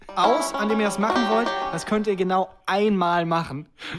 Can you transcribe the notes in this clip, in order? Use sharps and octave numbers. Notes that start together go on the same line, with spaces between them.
G3
C#4 E4
C#4
C#4
C#4
G3
G3
F#4
F#3 G4
F#3
F#3 G4
C#4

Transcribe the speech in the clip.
aus, an dem ihr das machen wollt. Das könnt ihr genau einmal machen,